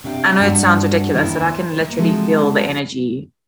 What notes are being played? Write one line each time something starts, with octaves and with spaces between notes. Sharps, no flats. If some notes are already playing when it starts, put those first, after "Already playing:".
C3 D4 F5 G5
G2 D4 F#4
D#2 D#3 A#3 D4 E4
C5
A#3
C3 F3 G#3 F#4 A4